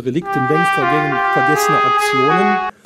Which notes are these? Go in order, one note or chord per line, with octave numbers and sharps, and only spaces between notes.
G4
G4
F4
G4
G#4
G#4
F#4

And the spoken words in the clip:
Relikten längst vergessener Aktionen,